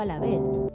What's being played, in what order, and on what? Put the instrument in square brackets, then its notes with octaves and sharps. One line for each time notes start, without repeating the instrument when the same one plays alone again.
[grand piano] D2 C3 G3